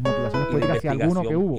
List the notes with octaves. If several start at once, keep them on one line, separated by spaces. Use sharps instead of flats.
G#3 C#5
E4 B4
C#5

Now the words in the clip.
motivaciones Y políticas, si alguno que hubo.